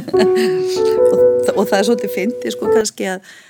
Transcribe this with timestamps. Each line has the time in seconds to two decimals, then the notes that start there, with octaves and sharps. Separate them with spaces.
0.13 F#4
0.76 A4
0.97 B4
1.18 B4
2.65 A4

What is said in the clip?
og, og það er svolítið fyndið sko kannski að,